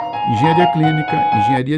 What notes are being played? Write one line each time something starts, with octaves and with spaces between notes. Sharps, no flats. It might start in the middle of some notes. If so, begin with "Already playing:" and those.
Already playing: F5 A#5
G#5
G#5
A#5
G#5
F5
F#5
G#5
G#5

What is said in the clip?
engenharia clínica, engenharia